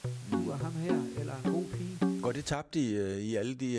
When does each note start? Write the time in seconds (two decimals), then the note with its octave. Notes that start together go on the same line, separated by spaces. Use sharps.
0.04 B2
0.32 A#3 C#4 F#4
0.60 B2
0.89 A#3 C#4 F#4
1.17 A#2
1.45 F#3 C#4 G4
1.73 A#2
2.01 F#3 C#4 G4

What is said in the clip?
Mm. Ud af ham her, eller en god pige? Går det tabt i, øh, i alle de...